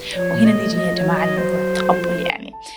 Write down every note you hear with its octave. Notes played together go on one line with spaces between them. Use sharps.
F3 C#5
A#2
D#5
A3
F#3 D#5
F3
C#5
F#3
D#5
C5
F3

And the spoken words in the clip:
وهنا نجي يا جماعة الموضوع التقبل يعني.